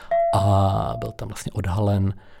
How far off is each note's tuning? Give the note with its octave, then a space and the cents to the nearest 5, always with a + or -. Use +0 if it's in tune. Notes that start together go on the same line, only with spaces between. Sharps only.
E5 +45